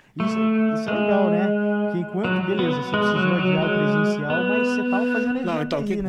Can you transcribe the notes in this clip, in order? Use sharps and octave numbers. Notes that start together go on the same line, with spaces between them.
A3
G#3
F#3
B3
G#3
F#3
F#3
G#3
B3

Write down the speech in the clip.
Isso, isso é legal, né? Porque enquanto, beleza, você precisou adiar o presencial, mas você tava fazendo evento Não, então, aí, que, né?